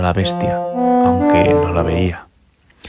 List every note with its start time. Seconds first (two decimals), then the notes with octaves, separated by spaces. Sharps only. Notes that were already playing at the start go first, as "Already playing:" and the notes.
0.20 F3
0.74 B3
1.19 D4
1.42 D3
1.72 A#2